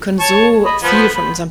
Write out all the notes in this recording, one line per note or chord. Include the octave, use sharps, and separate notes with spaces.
C#5 A5 C#6
D#5 B5
F3 B3 C5
B5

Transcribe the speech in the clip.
können so viel von unserem